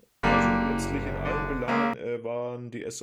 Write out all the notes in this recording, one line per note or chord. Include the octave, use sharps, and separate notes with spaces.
F#1 D3 G3 A#3
D3
C#2 A#3